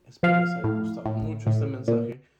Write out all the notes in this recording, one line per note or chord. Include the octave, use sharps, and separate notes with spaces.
F3 F5
A2
A2
A2
A#2